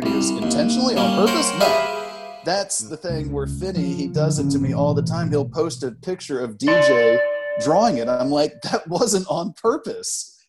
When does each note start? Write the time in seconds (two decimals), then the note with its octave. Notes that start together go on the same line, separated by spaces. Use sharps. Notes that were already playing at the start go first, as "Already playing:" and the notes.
0.02 C2 G3
0.42 D#2
0.96 G3 A#3 C#4
1.27 A#4 C5 C#5 F#5 G5
1.60 G4 G#4 B4 E5 F5 G#5
3.10 C#2
3.77 F3
4.15 D3
4.37 G#1 C#3 C#4
4.61 A1 B2
6.68 D5 C6